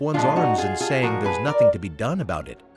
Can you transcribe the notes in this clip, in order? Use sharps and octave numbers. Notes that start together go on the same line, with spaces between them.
A#2 F3 G#3 D4 F4
D#4 F#4
F4 G#4
F4 G#4
A#2 F3 G#3 F#4 A#4
G#4 B4
A#4 D5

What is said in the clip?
one's arms and saying there's nothing to be done about it.